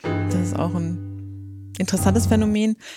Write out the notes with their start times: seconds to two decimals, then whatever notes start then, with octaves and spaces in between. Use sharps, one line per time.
0.04 G2 D#3 E3 G#3 D4
0.29 B3
1.97 D1 F#2 D#3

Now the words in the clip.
Das ist auch ein interessantes Phänomen,